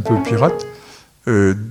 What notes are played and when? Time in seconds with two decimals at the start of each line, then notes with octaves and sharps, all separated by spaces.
0.05 A3
0.16 C#4
0.26 A#3
0.37 A#3
0.47 G#4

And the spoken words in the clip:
peu pirate, euh,